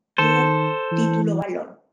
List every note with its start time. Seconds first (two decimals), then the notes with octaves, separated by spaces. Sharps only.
0.18 D#3 A4 C5
0.92 E3